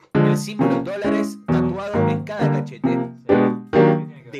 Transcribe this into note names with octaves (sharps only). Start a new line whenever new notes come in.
D3 F3 G#3
C3 F3 A#3 C#4
G#3 C#4 E4
E2 B2 F#3
G#2 D#3 F#3 A#3
D3 G3 A#3
C3 F3 A#3
B2 G#3 B3 D4 G4
D#3 F#3 A#3 D4 G4